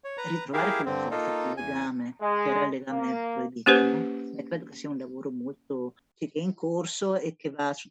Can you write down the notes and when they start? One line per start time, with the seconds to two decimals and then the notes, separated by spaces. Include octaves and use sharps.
0.04 C#5
0.18 B4 A#5
0.53 E4 G4 G#4 A#4 E5 F5
0.86 G2 D3 C4
1.11 A#3 D#4 F4 A4
1.57 E2 G#5
2.21 G#3
2.90 A#3
3.66 A#3 C#4 G4 B4 C5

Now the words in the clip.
e ritrovare quella forza, quel legame che era il legame proibito, no? E credo che sia un lavoro molto che è in corso e che va su